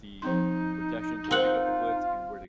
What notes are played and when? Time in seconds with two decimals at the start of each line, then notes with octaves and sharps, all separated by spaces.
0.22 F3 C4 D#4 C6
1.31 C4 F4 A#4 C5 F#5